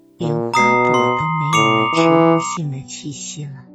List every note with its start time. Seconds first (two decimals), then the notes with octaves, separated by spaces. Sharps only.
0.20 A#2
0.54 B2 A#5 D#6 C7
0.94 C6
1.53 A2 D6 C#7 F7
1.93 E3